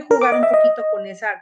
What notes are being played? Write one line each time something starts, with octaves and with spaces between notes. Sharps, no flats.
A#4
D6
D#5
E5
D#5